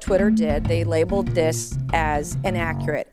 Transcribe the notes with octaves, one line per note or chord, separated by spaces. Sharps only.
C#4
A3
D#1
G#2
A#3
A#2
C3
A1
F3
C3
A2
F#1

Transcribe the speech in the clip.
Twitter did. They labeled this as inaccurate.